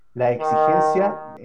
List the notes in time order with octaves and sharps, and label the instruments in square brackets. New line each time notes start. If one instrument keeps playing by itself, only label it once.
[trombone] D#3